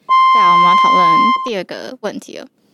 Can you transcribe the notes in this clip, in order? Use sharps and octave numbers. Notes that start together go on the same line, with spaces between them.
C6